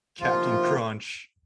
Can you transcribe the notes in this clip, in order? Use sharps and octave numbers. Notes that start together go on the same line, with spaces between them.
D2 C3 D#3 F3 A#3 F4